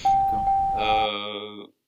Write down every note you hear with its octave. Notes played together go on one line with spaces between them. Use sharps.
G5
G5
G5